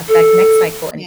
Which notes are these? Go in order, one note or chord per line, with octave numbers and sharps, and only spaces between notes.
A4